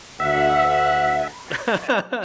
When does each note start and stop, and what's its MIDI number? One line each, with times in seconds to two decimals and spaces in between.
0.20 1.24 38
0.20 1.27 76
0.20 1.24 78